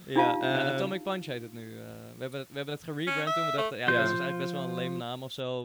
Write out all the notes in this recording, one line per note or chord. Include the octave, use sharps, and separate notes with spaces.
D4 D#4 F4 G4 F5 A5
C#4
E5
A3
F3 F4 C6 G6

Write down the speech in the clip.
Ja, Ehm, ja, Atomic Punch heet het nu. Eh, we, hebben het, we hebben het gerebrand toen. We dachten, ja, Ja. deze was eigenlijk best wel een lame naam of zo.